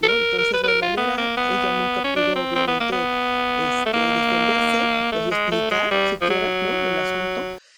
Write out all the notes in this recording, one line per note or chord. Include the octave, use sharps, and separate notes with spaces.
A4
A#4
A#4
B4
B4
A#4
F4
B3
A#3
B3
C#4
D4
C4
C4
B3
A#3
B3
A3
A#3
A3
G#3
A3
G#3
G3
F3
F#3